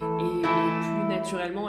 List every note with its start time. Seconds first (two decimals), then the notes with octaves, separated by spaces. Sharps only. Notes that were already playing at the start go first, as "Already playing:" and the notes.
Already playing: E3 A3 A4
0.43 E3 A3 E4 A4